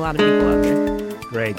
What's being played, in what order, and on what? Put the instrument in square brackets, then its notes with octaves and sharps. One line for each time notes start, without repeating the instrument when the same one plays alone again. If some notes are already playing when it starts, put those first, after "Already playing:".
[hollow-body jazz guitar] G#3 [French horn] D4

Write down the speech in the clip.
lot of people out there. Great.